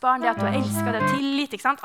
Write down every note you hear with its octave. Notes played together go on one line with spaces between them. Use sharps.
E4
G#2 G3
C4
E4
G2 D3 C#4 C5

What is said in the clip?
barn, det er at du er elska, det er tillit ikke sant?